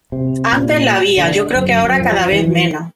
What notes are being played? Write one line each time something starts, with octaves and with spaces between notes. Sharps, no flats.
C3
A#2
D3
F#2
F#2
F3
E3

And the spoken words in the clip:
Antes la había, yo creo que ahora cada vez menos.